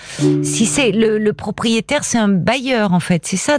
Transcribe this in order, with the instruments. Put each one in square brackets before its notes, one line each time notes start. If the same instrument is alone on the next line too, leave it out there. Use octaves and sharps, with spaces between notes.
[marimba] D3 D4 F#4